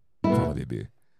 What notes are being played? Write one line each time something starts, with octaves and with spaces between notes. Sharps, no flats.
B2 A3 B3 E4